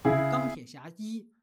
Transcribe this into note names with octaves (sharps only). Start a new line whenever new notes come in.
C#3 E4 G#4